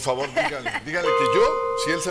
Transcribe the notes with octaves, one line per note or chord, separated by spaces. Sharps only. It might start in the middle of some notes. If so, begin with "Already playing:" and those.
A#4 C5 C6 D#6 C7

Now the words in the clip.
favor, díganle, díganle que yo, si él se